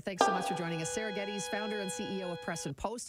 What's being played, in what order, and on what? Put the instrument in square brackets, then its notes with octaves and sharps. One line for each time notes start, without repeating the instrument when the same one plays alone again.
[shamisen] G4 [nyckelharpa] B4 G#5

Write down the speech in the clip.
Thanks so much for joining us. Sarah Geddes, founder and CEO of Press and Post.